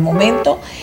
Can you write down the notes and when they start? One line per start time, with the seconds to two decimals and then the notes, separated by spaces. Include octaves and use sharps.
0.11 G4
0.15 C#5
0.19 A4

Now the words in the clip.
momento